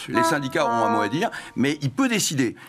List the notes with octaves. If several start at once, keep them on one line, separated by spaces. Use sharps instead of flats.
E4
A#3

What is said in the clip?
les syndicats auront un mot à dire, mais il peut décider.